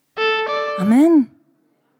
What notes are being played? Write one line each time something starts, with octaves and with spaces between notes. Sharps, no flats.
A4
D5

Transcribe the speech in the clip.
Amen.